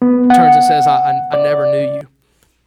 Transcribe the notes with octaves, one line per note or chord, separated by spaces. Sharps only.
B3
F#5
D5